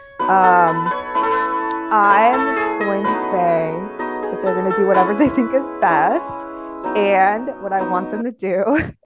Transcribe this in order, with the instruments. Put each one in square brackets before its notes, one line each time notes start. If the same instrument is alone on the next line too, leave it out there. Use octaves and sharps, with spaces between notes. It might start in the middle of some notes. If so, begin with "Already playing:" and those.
Already playing: [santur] C#5
F#3 B3 D#4 B4
A4
B4
B4
C#5
A3 C#4 E4 B4
A4
B4
C#5
A3 C#4 E4 B4
A4
G#4
D#5
F#3 B3 D#4 B4
F#3 B3 D#4 D#5
G#4
A4
A4
G#3 C#4 E4 B4
G#3 C#4 E4
F#3 B3 D#4
F#3 B3 D#4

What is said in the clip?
Um I'm going to say that they're going to do whatever they think is best and what I want them to do